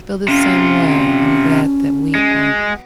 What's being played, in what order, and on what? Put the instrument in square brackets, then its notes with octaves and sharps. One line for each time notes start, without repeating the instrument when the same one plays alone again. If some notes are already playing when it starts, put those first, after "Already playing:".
[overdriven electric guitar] C3 F4 [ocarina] C#4
[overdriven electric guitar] G#3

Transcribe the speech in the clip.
feel the same way. I'm glad that we are